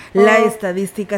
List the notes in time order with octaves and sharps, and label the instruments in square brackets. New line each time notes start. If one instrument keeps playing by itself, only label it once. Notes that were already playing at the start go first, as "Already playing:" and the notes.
[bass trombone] A#3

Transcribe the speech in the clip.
la estadística